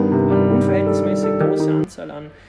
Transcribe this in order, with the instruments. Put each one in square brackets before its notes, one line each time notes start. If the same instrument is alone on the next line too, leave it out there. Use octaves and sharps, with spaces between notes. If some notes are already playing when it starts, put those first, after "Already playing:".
Already playing: [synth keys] G2 [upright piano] D#3 B3
[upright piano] C3
G3
D#3
G3
A4
G3
A4
[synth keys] D#3 [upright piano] G4
[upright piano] D#4